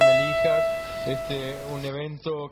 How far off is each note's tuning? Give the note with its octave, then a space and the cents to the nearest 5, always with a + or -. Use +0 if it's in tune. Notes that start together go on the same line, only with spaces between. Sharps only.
E5 +0